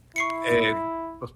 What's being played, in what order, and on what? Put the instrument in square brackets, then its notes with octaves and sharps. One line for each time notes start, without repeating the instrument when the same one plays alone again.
[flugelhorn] E4 [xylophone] C#6 C7 C#7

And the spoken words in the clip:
eh,